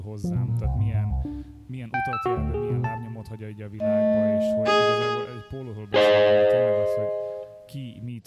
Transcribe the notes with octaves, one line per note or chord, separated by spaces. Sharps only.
F3
B2
A#2
C2
G#2
G#2
C2
D4
G5
E6
F#4
D2
G#4
B2
A5
A3 D#5
G#4
G#4 C5 D#5